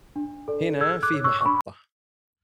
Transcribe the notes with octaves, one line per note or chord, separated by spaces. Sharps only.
D4
A4 D5
G#4 E6 G#6
D6 F#6
C#5
C#6 E6
C#6
D4 B5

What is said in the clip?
هنا فيه محطة.